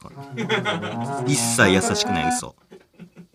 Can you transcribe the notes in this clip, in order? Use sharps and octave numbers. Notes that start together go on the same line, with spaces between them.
C#3
B2
C#3
B2
G#2
G#2
A#2
C#3
B2
A#2
F3
F#3
A#3
G#3
B3
B3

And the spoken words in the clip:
この一切優しくない嘘。